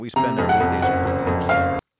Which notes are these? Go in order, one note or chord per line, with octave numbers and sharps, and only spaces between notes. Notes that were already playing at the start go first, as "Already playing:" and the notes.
C3 A#5
F2
F#5
F2
F#1 F#5
F#1
F2
F#1 F5